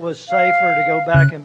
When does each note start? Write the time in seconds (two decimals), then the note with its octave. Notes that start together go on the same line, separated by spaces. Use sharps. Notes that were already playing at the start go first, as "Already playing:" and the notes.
0.29 F5
1.14 C#3 F#6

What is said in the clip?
was safer to go back and